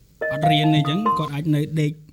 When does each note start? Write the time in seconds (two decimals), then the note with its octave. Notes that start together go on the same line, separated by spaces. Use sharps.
0.21 A#4 D#5
0.43 F5
0.64 D#4
0.85 D#6
1.05 A#4 C6